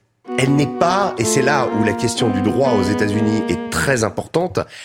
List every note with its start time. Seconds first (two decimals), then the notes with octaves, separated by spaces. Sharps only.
0.27 B3 F#4
0.74 F#4
1.21 A3 F4
1.69 A#3
2.16 B3 C4
2.64 G#3 B3
3.12 A#3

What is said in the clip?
elle n'est pas, et c'est là où la question du droit aux États-Unis est très importante,